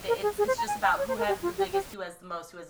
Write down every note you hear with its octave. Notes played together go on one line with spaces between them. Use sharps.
A#4
G#4
G#4
C5
A#5
G#5
G5
C#5
C5
A#4
G4
F4
G4
G4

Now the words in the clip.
Th- it's, it's just about who has the biggest, who has the most, who has